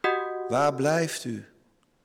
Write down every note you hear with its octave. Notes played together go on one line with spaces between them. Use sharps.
F#4 G4 D#5 F#5 D#6 G6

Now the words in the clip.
Waar blijft u?